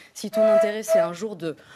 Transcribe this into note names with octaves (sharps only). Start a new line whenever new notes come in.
E5
E5